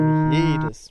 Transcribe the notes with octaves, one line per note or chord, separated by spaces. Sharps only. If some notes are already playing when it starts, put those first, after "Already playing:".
Already playing: D#3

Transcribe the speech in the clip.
nicht jedes